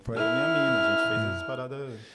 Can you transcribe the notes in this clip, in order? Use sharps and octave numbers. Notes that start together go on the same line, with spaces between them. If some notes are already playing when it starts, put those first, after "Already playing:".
E4 F6